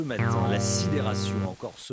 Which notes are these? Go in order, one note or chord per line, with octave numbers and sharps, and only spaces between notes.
G2 A#2